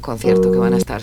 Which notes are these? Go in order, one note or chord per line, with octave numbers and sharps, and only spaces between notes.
F#3 F#4 A#4
F#3